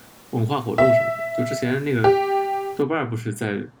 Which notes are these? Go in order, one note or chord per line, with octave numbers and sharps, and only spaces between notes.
E5
G4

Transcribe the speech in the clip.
文化活动什么的。就之前那个豆瓣不是在